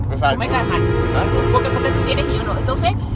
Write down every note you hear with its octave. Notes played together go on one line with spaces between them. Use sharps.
F3 E4 G#4 A#4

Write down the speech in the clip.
Exacto. Tú me caes mal. Exacto. Porque, porque tú tienes y yo no. Entonces,